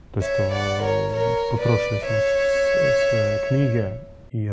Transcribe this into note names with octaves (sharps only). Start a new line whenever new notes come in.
C#5 E5
D5 F#5
A#4 C#5
A#4 C#5
B4 D5
C#5 E5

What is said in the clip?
to jest potrošili smo sve knjige i